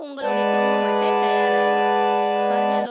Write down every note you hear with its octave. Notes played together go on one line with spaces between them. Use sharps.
G#3 B4 D5 F#5 A5